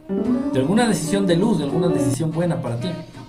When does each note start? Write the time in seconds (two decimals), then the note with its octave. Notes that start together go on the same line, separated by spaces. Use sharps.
0.09 G3
0.17 A3
0.26 B3
0.34 C#4
0.42 D4
1.07 D4
1.72 F#4
1.89 D4
1.98 C#4